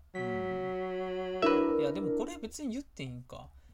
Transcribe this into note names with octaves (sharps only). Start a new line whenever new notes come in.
F#3 B6
D4 E4 A#4 B4 E5